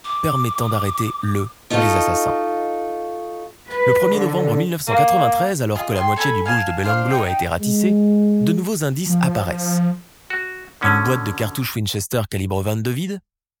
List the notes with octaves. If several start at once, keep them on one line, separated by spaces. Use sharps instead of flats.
D6
D#4 F4 F#4 A4 D#5
B4
D3
A#3
F4 G#4 D#5
G5 G#5 C6
A4 G#5 A#5 B5
F5 G#5 A5
D4 C5 F5
D#4 G5
G#3
F3
F#4
B2 D3 C#4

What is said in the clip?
permettant d'arrêter le ou les assassins. Le 1er novembre 1993, alors que la moitié du bouge de Belanglo a été ratissé, de nouveaux indices apparaissent. Une boîte de cartouches Winchester calibre 22 vide,